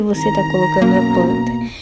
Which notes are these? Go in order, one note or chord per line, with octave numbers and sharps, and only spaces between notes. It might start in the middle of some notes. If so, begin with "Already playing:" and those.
C2 D#3 A#5
F#2 B2 A#3